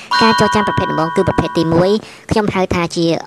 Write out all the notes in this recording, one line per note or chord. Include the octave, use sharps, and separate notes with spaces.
B5 C#6 F#6 G6 A#6 G7